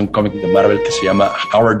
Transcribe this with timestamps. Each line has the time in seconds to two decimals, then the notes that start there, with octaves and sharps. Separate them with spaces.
0.31 A#4
0.92 C#6